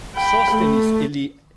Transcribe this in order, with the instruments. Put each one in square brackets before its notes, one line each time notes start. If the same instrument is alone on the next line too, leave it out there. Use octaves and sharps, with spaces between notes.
[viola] G5 B5
A3